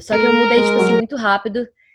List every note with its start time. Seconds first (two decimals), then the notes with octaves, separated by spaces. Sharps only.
0.13 A3 A#4
0.57 G#3
0.79 F#3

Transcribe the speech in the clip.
Só que eu mudei, tipo assim, muito rápido,